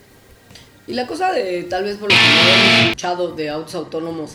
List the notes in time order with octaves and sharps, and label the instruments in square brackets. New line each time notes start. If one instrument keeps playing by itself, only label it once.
[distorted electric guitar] A#2 A3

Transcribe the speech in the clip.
Y la cosa de tal vez por lo que no habíamos escuchado de autos autónomos